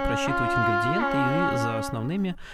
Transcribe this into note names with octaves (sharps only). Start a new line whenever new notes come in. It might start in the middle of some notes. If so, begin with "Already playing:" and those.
Already playing: C#4
F4
C#4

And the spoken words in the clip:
просчитывать ингредиенты и за основными